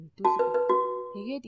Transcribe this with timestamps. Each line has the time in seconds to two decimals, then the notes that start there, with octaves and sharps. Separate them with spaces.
0.25 F#4 A5
0.39 B4
0.54 B4
0.69 F#4